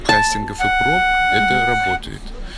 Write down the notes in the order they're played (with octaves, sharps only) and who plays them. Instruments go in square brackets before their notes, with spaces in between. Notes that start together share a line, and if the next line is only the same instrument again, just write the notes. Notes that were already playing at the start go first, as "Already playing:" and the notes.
[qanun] A5
[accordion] F#5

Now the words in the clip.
кастингов и проб, это работает.